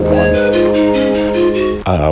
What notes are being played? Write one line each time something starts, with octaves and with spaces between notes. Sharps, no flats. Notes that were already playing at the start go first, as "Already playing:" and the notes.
Already playing: G#2
C#5
B4
F4
D#4
C#4
D#4
F4
F#4